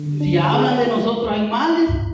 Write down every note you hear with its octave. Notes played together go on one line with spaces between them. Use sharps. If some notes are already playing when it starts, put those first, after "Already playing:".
Already playing: D3
D4
G#4
F4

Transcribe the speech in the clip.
Si hablan de nosotros hay males,